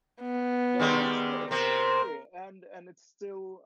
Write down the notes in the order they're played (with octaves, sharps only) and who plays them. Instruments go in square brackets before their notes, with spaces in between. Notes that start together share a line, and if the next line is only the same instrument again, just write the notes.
[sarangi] B3
[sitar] D#3 G3 G#3
[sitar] C3 C4 [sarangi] A#4